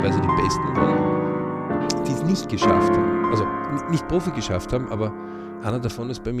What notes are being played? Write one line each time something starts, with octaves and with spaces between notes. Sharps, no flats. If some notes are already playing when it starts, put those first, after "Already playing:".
Already playing: F2 C3 D#3 F#3
C6
G#2 D#3 F#3 B3 D4 C#6
C#3 F3 A3 D4
G#2 F3 A3 C#4 F4 C6
C6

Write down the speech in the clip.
weil sie die Besten waren, die es nicht geschafft haben. Also nicht Profi geschafft haben, aber einer davon ist beim